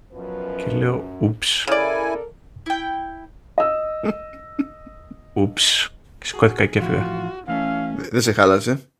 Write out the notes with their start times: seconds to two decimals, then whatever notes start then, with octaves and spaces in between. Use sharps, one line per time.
0.12 F#2 B2 F3 B4
1.67 C#3 E4 A4 A#4 D5 G#5
2.66 E4 G5
3.58 D#5 E6
6.34 F#4 G#4
6.79 A2 E3 F3 F4 F#4
7.48 E3 A3 C#4 F5